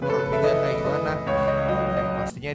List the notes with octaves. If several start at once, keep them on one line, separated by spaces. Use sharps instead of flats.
C#3 B4
A4
B4
E5
E3 D#5
E3 D#5
C#2 C#5
D#5
F#3 D#5
D#5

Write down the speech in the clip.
menurut Wigo yang kayak gimana? Yang pastinya